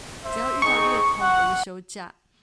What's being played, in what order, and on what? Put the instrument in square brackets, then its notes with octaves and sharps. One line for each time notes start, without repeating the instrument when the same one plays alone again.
[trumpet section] C5 E5
[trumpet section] C4 D#4 G#4 [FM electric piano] C#6
[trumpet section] F#5